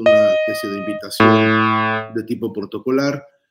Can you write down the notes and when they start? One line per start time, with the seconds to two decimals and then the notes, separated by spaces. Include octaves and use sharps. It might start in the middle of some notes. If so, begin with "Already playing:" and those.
0.06 D#5
1.20 A2